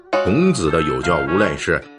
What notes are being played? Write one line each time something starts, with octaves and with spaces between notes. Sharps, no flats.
G#3 F4 F#4 C#5 D#6
A4 E6 G6
G1 F5
C#4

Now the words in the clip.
孔子的有教无类是